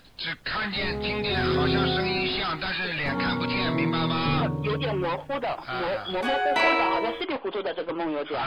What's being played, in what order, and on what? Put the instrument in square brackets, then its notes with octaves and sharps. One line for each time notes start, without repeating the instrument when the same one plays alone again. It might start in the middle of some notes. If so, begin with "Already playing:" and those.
[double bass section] C#2 B2 [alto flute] G#3
[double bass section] E2 C3 [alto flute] F#4
[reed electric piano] F#2 [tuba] B2 [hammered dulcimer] C#4 A#4 C#5
[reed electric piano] E3 E4
E2 D3
[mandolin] F#4 G#4 F#5
[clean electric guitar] E4 E5 [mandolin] A#4 C5 C#5